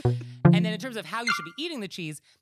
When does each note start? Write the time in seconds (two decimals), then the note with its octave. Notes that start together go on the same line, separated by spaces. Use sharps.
0.05 B2
0.45 D3 F3
1.27 D6 F6 F#6 C7